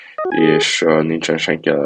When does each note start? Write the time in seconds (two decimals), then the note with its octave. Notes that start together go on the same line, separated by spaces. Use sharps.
0.18 D#5
0.25 F#4
0.32 G#5
0.38 G#4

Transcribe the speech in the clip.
és nincsen senki